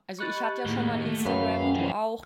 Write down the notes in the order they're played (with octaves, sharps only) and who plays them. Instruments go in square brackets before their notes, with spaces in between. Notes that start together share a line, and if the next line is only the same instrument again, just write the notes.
[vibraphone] G4 D#5 B5 [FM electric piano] C#6 F#6 A6
[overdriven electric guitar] D#2 [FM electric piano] A2 [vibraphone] G#4 F#5
[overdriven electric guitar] A3
[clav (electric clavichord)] F#2 [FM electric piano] B4 B5 [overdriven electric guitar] F5
[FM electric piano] G#3 C#4 [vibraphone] F#5 G5
[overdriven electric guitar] E3 F3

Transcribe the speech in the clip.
Also ich hatte ja schon mal ein Instagram, du auch.